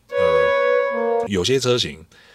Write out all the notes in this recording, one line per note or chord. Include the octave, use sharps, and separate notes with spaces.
B4 C#5
A#3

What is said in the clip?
呃，有些车型。